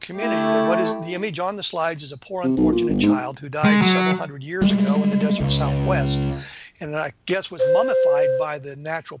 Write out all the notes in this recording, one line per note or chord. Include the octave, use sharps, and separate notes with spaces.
A3 E4 G4
C3
B1
A#2
G1
G#2
G#3
F#3
G3 G#3
C#2
C5